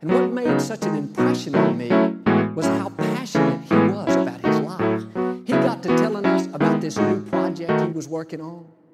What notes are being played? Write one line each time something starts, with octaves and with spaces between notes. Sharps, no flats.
F#3 B3 F#4
C#3 F#3 B3 D#4
D#3 G#3 D#4
B2 F#3 B3 D#4 F#4
D#3 F#3 A3 E4
F#3 A3 C#4 E4
A2 E3 G#3 B3 F#4
A2 F#3 C#4 E4
D#3 F#3 A3
C#3 E3 A3 C#4
A2 E3 G#3 B3
F#3 C#4 E4
D#3 A3 D#4 F#4
A2 F#3 A3 E4
F#3 B3 F#4
C#3 F#3 B3 E4
E3 B3 F#4
F#3 C#4 E4
D#3 G#3 B3 E4
A2 G#3 D#4 F#4
F#3 C#4 E4
D#3 A3 D#4 F#4